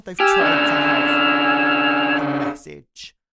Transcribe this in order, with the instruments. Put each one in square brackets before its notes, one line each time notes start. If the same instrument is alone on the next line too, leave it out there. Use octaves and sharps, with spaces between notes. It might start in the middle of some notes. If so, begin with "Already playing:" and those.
[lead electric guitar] G4 [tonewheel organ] G#5 E6 F6
[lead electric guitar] C#3 D4